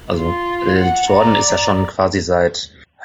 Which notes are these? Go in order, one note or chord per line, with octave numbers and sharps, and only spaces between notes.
F4
F#5
D5 A#5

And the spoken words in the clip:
Also äh, Jordan ist ja schon quasi seit,